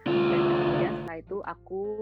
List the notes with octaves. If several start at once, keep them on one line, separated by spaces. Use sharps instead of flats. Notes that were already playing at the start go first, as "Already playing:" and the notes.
D2 F4